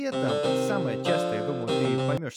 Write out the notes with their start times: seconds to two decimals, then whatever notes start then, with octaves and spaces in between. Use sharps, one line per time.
0.12 C3
0.29 D3
0.43 C3 D#3
1.05 D3 F3
1.68 C3 D#3
1.84 C3
1.98 C3